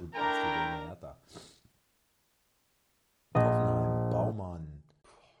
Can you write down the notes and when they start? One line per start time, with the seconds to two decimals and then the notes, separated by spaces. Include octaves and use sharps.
0.15 A3 D4 E4 A#4 G5 A#5
3.35 A#1 D#5 A#6